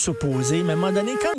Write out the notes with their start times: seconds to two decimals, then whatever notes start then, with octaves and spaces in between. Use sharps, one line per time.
0.10 A#4
0.30 G#4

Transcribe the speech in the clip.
s'opposer, mais à un moment donné, quand le